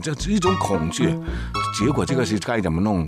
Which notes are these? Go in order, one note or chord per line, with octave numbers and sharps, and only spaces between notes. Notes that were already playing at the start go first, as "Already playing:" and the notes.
G1
D#6
G2 A#5 C#6
A#3
E3
A#1
G#2 C#6 E6
A#1
E3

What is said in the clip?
这是一种恐惧。结果这个是该怎么弄？